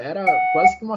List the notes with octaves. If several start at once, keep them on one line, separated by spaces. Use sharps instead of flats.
F#5